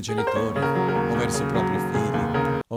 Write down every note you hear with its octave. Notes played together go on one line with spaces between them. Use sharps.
G#4
A#4
C5
D#2 C#5
C#3
A#4
F#3
A#4
D#2
D#2
C#3
F#3
D#2
F1 G#4
D#2
C#3 A#4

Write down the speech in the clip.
genitori, o verso i propri figli, o